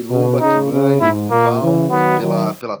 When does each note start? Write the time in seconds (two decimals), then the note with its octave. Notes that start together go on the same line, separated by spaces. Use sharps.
0.10 B2
0.40 C#3 D#4
0.71 C#3
1.01 G#2 E4
1.30 A#2 A#3
1.61 C#3 E3
1.90 D#3 F#3 B3
2.21 D#3 F#3